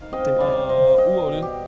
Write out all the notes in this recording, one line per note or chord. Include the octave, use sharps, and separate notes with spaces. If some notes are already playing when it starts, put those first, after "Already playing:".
Already playing: D#3 F5
C4 D#5 G5
G3 D5 F5
C4 C5 D#5
G3 D#5 G5
B2
G4